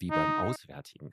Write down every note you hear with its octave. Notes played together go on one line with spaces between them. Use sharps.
D#4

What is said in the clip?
wie beim Auswärtigen